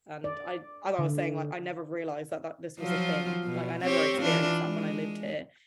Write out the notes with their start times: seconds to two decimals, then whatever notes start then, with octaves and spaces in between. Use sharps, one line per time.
0.24 D5
0.99 D3
2.80 F3 F#3 F4
3.44 B2
3.83 C4 G4 C#5
4.20 E3 D4 F4
4.66 G#3